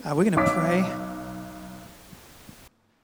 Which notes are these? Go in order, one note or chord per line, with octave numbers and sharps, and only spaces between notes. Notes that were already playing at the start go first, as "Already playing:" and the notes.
B1 D#4 C#5 D6 E6 B6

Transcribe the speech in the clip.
Uh, we're going to pray.